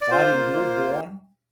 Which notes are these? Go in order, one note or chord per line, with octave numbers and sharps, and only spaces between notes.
D5
F4 C5
A#3
A#3
F4